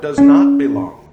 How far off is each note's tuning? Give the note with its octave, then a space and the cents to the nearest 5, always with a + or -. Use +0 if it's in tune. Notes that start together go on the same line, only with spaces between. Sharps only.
C#4 +25